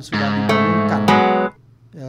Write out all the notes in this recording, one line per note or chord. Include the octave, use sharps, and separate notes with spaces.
G#2
A3
F#3 G#3 B3